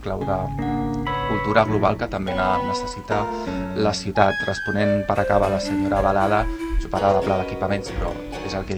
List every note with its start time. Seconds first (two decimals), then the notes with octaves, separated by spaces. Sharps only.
0.21 G#1 C#3 G#5
0.59 A#3 D4 F#5
1.07 B4 C#5 B5 E6
1.66 A2 F3 D#4 E4
2.27 B3 B4 C#5 G5 B5
3.11 A3 F4 A#4
3.46 F#2 C#4 A4
4.15 G#5
4.28 G#6
4.56 G6
4.78 D5
5.16 C5
5.43 G3
5.64 D4
5.96 C#5
6.20 E4
6.59 E4
6.95 B3 G#4 B4 C#5 D5 A#5
7.22 F#3 C#4 F#4 A#4 B4 D#5
7.86 G2 A#2 D3 D#3 F3 F#3
8.08 B3 D4
8.32 C3 D#3 F#3 D4 F#5 G#5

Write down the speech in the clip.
clau de cultura global que també necessita la ciutat. Responent per acabar la senyora Balada, jo parlava de pla d'equipaments, però és el que